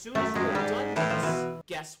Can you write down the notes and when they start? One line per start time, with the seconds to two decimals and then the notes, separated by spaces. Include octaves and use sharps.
0.15 F#2 A3
0.34 F#2 G#3
0.48 G2
0.55 G#2 G3
0.96 A2 E3
1.10 F3
1.23 B2 E3